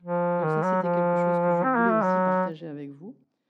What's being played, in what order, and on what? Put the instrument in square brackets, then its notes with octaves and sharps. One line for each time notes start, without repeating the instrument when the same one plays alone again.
[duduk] F3
D#3
F#3
F3
C4
A#3
A3
F#3